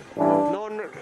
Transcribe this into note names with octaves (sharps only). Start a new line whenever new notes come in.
A1 G2 E3 D4